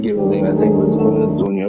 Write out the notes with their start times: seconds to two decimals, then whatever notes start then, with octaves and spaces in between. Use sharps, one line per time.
0.15 D#2 D#3 F#3 G3 A3 D4 G4
0.56 G#3 G#4
0.96 A3 A4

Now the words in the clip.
گرون قیمت این بازیکن دنیا